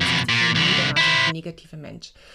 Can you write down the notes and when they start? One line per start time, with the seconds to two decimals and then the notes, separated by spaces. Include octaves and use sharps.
0.01 F2 B2
0.29 A#2
0.55 C2 D3
0.97 E4 C5